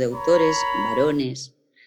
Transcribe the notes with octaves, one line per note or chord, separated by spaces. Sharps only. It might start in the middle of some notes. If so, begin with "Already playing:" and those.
A#4 C#5 A#5 B5